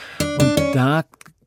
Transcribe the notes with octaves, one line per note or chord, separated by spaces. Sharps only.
D4
D4
C#4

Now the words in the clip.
Und da